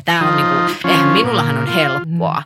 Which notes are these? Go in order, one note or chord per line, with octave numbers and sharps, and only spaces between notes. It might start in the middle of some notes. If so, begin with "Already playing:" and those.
F3 D#4
F3 C#4
A#2
F4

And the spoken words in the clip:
tämä on niin kuin, eihän minullahan on helppoa.